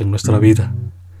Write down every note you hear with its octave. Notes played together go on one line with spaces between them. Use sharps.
G2 B2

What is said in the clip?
en nuestra vida.